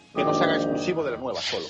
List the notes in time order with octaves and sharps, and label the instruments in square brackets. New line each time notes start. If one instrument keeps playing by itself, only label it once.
[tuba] A#1 [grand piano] D#3 F#3 G#3 [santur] G4 D#5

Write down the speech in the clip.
Que no se haga exclusivo de la nueva solo.